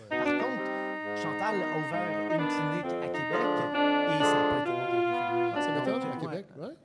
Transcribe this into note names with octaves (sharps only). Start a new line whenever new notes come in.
B2 D#4
D4
D#4
G3 C4
G#2
D#3 B3
G#2 D#4
D#4
D#3 B3 D4
F2 C4
D#4
D3 F3 G#3
D4
F2 D4
D3 F3 G#3 D4
B2 F4
B3
B2 D4
C4
B3